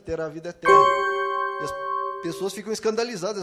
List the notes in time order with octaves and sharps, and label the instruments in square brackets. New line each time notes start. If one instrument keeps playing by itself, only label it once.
[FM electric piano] G4 C#5 C6 C#6 G6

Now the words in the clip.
terá a vida eterna. E as pessoas ficam escandalizadas.